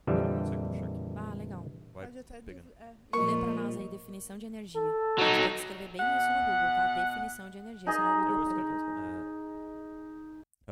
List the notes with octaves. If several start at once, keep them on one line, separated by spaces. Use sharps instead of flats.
A#1 F2 D3 E3 G3 E5
A#2 F3 G#3 A#3 A#4 D#5 C#6
A4
F#3 D#4
B2 F#5
D#4 G#4 D#5